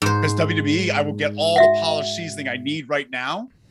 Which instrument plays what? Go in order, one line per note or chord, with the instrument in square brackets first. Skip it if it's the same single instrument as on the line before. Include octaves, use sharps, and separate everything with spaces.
[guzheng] G#2 C5
[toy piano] F#4 E5 F#5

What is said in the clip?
because WWE, I will get all the polished seasoning I need right now,